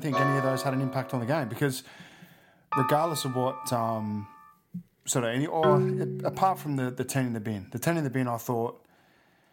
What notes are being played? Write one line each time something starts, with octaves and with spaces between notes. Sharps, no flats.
C#4 D#4 E4 F#4 A#4 D5
A5 D6 D#6
C#3 G3 F#4 C6 E6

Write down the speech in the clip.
think any of those had an impact on the game because, regardless of what um, sort of any, or apart from the, the 10 in the bin, the 10 in the bin, I thought